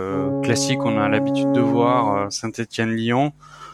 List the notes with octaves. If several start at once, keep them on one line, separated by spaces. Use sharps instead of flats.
C#3 C#4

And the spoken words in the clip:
classique. On a l'habitude de voir Saint-Étienne-Lyon